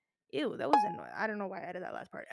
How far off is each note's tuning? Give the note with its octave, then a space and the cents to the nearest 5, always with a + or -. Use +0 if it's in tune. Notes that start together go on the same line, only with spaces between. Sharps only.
G#5 +10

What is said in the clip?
Ew, that was annoying. I don't know why I added that last part.